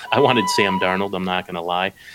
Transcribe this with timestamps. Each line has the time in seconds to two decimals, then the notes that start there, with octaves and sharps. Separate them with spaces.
0.10 B5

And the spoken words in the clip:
I wanted Sam Darnold. I'm not going to lie,